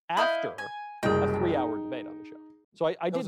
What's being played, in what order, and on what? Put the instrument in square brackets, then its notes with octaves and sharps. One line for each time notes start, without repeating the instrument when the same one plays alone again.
[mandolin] E4 D#5 F5 [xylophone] B5 G6
[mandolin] G#5
[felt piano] F#1 C2 F#2 [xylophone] G#4 D#5 [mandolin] G5
[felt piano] D#4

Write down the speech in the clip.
after a three-hour debate on the show. So I, I did.